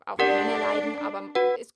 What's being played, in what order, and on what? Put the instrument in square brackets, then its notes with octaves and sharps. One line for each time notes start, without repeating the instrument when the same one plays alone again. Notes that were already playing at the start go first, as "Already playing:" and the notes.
[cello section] D4 [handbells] G4 A#4 D5 F#5
[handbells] F#4 B4 F#5